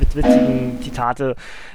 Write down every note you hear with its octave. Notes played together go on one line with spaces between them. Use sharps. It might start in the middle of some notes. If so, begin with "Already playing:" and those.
A3 B3 C4 D#4 B4 D#5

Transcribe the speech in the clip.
witzigen Zitate,